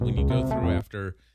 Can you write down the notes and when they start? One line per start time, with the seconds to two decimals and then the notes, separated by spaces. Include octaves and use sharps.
0.01 B1
0.17 C#2
0.30 C3
0.51 A3
0.63 F2